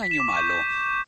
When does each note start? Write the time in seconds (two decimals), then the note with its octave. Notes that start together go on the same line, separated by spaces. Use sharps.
0.03 B6
0.11 E7
0.20 D6
0.28 C#6
0.37 G6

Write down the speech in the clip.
año malo.